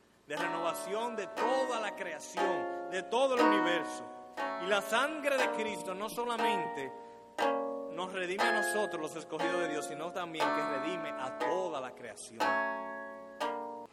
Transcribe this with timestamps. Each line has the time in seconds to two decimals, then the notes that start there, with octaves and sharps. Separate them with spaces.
0.37 F#3 A3 D4
1.37 D3 F#3 B3 D#4
2.37 F3 G#3 C#4 F4
3.37 F#3 B3 D#4 F#4
4.37 F#3 A3 C#4
5.38 D3 G3 A#3
6.38 A#3 D4 G4 A#4
7.38 G3 A#3 C#4
8.39 A3 C4 F4 G#4
9.39 F3 A#3 C#4 F4
10.40 D3 F#3 A3 D4
11.40 B2 G#3 B3
12.40 F#3 A3 C#4
13.40 D3 G3 A#3